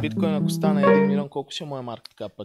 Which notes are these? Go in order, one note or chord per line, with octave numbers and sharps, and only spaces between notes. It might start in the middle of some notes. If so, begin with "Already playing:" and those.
Already playing: A2
G3
E3
G3
C#5
G3 A#4